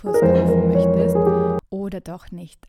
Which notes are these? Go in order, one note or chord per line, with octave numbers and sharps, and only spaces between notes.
G#4
A#4
F2 E3 G#3 C5
A#4
C#5
A#4
G#4
G4